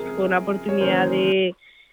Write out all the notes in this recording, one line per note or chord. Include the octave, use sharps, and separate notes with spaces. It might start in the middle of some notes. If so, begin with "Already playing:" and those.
Already playing: F#2 C#3 F3 G#3 C4 G#4 A#4
C#5
D#2 C#3 E3 A#4 C5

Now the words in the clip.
fue una oportunidad de